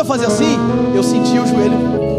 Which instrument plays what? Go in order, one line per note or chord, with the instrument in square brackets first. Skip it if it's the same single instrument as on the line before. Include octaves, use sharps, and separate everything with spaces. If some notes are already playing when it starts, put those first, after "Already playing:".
[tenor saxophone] A#3
G#3
A#3
B3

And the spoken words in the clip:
eu fazia assim, eu sentia o joelho